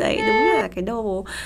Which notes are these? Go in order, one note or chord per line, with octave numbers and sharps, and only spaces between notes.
A4